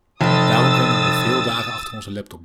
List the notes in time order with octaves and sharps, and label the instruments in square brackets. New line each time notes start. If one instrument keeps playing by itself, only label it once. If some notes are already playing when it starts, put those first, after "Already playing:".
[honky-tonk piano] F1 [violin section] D#6 E6 A6